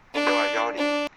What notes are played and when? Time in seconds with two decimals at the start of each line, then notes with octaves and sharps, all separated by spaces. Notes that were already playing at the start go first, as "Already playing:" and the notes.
0.14 D4
0.77 D4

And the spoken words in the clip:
六二幺零、